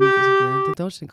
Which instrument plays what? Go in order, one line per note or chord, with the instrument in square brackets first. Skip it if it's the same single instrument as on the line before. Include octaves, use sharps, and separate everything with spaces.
[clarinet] G4